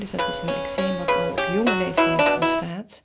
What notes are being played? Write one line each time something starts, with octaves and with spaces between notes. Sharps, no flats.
C#3 B4
C#4
C#4
C#3 B4
C#4 G4
F#3 F#4
B2 E4
D4
B2
E4